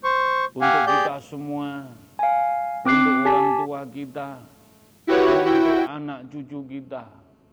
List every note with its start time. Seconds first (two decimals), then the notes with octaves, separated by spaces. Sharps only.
0.04 C5 C#6
0.61 G4 F5 F#5 G#5
0.87 G4 G#4 D5 G6
2.19 F5 G#5
2.85 C4 D6 F#6 C7
3.25 G4 G#5 A5 B6
5.07 E4 F#4 G4 B4 C#5 F#5
5.45 E4 F#4 G5